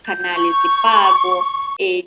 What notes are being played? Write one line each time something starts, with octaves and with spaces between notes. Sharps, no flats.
G6
C#6